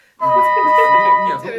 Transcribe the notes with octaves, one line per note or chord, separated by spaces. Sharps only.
D#5 B5